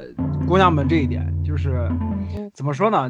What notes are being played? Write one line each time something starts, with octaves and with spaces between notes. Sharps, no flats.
F2 D3 C4
C4
C4
B3
B3
A3
G3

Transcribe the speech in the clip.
姑娘们这一点，就是嗯怎么说呢？